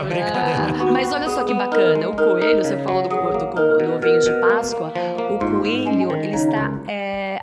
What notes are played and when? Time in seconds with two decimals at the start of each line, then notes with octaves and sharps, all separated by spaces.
0.11 F3
0.34 B3
0.57 D#2
0.80 B3 F#4
1.04 F#4
1.27 B3 G#4
1.49 B3
1.72 D#4 A#4
1.95 G#3
2.18 D#4 A#4
2.42 D#4
2.64 C#3
2.88 F#3
3.11 F#3 G#4
3.34 A#3
3.57 D#4 A#4
3.80 B2
4.02 B2 A#4
4.26 B2
4.50 A#3
4.72 A#3
4.96 F3
5.18 A#3
5.41 G#2 F4
5.65 G#2
5.87 G#3 C#4
6.10 D#3
6.33 C#3 D#4
6.57 C#2